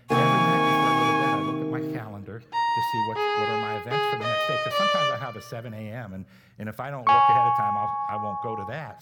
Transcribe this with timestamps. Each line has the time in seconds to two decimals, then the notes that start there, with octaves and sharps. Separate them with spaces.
0.10 C3 D#3 A#3 G#5 C#6
2.53 A#5
3.16 G#4
3.91 G#4
4.23 D#5
4.73 D5
7.07 G#5 C#6